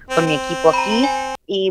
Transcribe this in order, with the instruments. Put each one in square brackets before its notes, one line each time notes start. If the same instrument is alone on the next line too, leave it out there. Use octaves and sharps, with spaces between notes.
[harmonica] C4
C4
[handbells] B5
A#5
A#5
G#5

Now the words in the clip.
con mi equipo aquí. Y